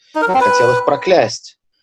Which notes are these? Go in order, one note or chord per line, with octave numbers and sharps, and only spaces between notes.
D#4
A#4
F#3
C4
B4